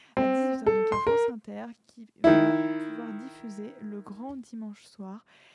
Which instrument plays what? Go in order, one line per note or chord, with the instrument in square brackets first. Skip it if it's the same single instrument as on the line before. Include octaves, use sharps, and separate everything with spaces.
[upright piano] C4
A4
C6
A#4
[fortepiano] D#3 E4